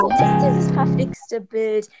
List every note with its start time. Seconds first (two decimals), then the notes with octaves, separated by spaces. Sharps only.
0.10 G5
0.19 C#3 F3 G#3 G#5